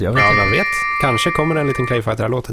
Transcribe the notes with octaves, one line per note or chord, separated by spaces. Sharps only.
D6 A6 A#6 C7 D7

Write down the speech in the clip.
Jag vet Ja, inte. vem vet? Kanske kommer en liten Clayfighter-låt.